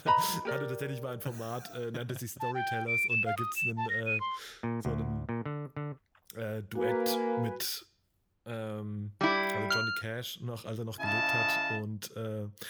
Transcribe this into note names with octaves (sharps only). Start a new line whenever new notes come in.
B4 D#5 A#5 B5
G4 A#4 D5
A5
G5
D7
E7
F5
D#6
E7
A5
A#6
D#7
C6
A#2
D2
A#2
D3
D3
A#3 F#4 B4 G#5
G3 E4
F6
C#3 E4 D#5 F5 A5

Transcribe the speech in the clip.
hatte tatsächlich mal ein Format, äh, nannte sich Storytellers und da gibt's einen, äh, so einen äh, Duett mit ähm, also Johnny Cash noch, als er noch gelebt hat und äh,